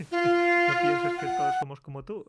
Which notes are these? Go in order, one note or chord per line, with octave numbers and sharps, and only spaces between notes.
F4
F#5